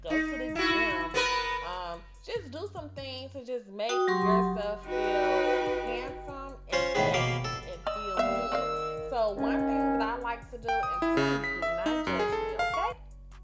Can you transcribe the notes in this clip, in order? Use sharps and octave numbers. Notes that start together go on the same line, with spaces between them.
D#4
E4 F#4
B3 A#4 B4
F#4 G5 D#6
F#3 G4 C6 C#6
D#4 F#4 G4 B4
C#4 F4 C5 C#5
A2 D#3 B3 G#4
B2 A#3 F5 D6
A4
D5 D#5 E6
D#2 G3 B3 E5 F5
D#3 C4 D5 F5
D#2 D#3 C#4
G5
D#6
E4
C#3
B6
E5
D#4
F#2
G#4
A4
F5
C#6